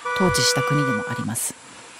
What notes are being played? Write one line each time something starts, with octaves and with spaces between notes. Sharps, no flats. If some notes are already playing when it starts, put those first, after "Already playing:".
B4 D6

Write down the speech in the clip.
統治した国でもあります。